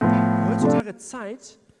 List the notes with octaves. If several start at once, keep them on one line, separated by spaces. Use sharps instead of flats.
A2 F3 B3
C3 F3 A3 D4